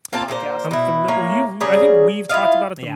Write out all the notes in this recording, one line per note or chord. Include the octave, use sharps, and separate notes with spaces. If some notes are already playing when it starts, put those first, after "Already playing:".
A#3 C4 F4 A5
A#2 A#3 G#4 C5
B2 E4
A2 A#3 C#4 C#5
C#3 F#3 G3 G#4
E4 F4 D#5 F5